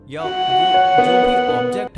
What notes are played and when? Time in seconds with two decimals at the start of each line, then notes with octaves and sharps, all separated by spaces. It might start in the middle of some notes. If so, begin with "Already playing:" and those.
0.24 F#4 F#5
0.49 F#4
0.74 C#5
0.98 B3
1.23 B3
1.48 B3